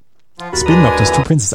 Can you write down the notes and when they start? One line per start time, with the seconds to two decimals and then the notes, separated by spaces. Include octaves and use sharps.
0.39 F3 F4 F#5
0.52 D#2 F#4 A#4 B5 A6
0.66 G#3 D4 B4 D5 G#5 A#5 D#6
1.00 F2 D3 E3